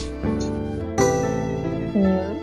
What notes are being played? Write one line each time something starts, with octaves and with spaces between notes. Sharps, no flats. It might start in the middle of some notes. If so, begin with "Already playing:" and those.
D2 G2 A3
A1 C3 G4 B4